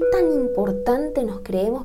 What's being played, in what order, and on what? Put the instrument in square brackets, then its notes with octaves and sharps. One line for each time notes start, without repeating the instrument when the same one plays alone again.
[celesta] B4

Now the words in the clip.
tan importante nos creemos